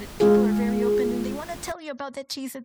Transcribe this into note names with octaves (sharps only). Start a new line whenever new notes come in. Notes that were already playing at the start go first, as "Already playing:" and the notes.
G#3 F4 G#4